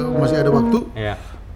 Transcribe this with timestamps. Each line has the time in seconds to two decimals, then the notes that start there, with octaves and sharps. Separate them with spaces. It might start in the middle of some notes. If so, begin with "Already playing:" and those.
Already playing: B3
0.13 D#3
0.52 A#3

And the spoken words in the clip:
masih ada waktu Iya.